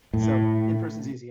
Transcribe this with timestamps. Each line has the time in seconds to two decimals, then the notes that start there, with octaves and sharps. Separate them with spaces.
0.13 A2